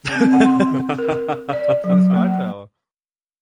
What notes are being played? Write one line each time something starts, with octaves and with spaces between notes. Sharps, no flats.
C4
F#5
C6
A#4
D5
F#3
A#3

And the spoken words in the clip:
to the, fucking, up to the sky tower.